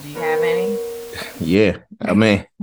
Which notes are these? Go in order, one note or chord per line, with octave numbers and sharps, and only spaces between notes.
B3 A#4 C#5